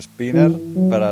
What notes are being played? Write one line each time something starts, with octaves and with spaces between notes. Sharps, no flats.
E3
F#3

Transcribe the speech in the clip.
spinner para